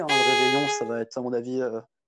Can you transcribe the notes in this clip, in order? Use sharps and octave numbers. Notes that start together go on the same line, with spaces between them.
G#4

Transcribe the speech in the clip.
hein. Le réveillon, ça va être, à mon avis, euh,